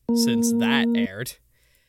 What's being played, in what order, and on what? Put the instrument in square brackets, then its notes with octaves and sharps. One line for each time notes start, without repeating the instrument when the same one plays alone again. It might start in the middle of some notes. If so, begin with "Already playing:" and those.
[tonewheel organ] A#3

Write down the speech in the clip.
since that aired.